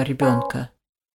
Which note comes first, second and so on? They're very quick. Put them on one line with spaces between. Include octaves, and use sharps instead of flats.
C#4 C5 B4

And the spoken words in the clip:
ребенка.